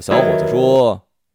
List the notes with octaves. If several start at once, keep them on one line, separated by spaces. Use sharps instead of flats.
D#3 F#3 B3 E4